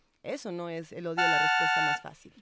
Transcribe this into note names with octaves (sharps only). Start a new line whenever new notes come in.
F#5 A5 F6